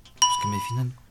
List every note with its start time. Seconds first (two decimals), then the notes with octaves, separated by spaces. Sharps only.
0.22 B5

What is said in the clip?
pues, que me definan